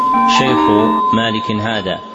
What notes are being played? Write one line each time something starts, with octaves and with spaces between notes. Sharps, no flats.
A#3 G5
A5
D#4 G4
A#5
A3 A5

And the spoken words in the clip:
شيخ مالك هذا